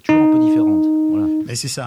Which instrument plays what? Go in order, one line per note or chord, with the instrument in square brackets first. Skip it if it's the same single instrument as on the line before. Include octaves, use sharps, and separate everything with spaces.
[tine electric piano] D#4